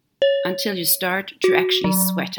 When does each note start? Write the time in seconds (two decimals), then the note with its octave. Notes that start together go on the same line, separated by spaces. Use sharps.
0.22 C#5
1.44 F#4
1.84 F#3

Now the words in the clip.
until you start to actually sweat